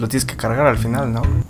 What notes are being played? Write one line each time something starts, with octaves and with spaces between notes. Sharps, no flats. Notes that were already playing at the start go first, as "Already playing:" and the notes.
B1
A2
A#1 E2